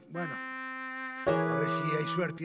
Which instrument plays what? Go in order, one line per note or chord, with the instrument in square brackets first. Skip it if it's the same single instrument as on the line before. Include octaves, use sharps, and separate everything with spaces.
[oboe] C4
[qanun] E3 G#4 A#4 [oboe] B4 [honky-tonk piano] C#5 [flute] D6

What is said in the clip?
bueno, a ver si hay suerte